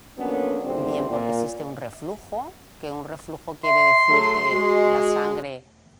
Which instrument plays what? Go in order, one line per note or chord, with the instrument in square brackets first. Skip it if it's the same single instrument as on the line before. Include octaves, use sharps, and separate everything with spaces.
[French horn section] F2 F#3 A#3 B3 C#4 D4
E2 A#2 D3 G3 C4
A#2
[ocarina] E5 [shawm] C6
[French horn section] F#3 A3 [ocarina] G#4
[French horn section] G#3 [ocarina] F#4